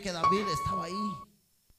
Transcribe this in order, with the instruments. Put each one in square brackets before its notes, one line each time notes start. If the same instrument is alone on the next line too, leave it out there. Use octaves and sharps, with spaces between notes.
[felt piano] C#6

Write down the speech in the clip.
que David estaba ahí.